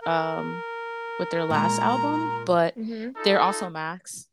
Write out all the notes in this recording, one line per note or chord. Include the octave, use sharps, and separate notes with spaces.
A#4
A#2 G#3 A#5
D#4 F4 A4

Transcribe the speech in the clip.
um with their last album. But Mhm. they're also max